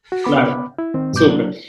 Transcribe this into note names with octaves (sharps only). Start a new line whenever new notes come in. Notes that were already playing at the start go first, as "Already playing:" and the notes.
F#4
B3 B5 D6
E4
D#3 C4
G2 B2 D6 G6
F#3 A#3 D4